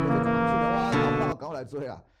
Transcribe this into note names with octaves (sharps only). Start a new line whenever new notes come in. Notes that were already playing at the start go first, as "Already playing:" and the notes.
Already playing: C#3 E3
A#3
A#3
B2 D3